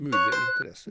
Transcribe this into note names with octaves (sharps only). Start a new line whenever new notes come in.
C#5 F#6
C5